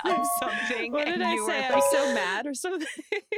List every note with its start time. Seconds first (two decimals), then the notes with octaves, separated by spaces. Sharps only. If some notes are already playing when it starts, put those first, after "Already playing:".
0.09 D#5 F5 C#6
1.24 B5
1.70 C5 C#5 G#5 B5 D#6